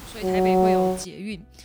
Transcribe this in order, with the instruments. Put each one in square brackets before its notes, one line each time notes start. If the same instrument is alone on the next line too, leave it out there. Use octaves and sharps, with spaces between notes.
[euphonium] F#3